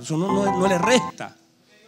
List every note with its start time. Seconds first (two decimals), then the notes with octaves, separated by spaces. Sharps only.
0.29 F2 C3 G3 B3 A5 C6
0.46 G5 B5
0.65 G5 B5
0.83 A5 C6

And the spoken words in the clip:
Eso no, no, no le resta.